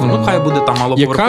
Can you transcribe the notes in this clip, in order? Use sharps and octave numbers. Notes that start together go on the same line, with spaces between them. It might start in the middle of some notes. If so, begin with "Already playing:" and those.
Already playing: A#3 D#4 G#4
C#5
C#5
G#4